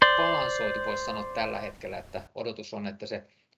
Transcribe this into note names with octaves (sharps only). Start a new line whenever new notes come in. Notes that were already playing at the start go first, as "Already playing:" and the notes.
C5 D5